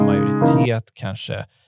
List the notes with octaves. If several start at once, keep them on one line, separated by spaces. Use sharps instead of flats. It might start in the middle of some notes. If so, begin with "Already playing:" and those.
Already playing: C#3 G#3 D#4
C#3 E3 A#3 D#4